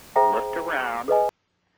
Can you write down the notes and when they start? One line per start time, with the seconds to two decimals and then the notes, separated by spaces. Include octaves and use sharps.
0.16 G#4 C5 E5 G5 A#5
1.08 G#4 B4 D#5 G#5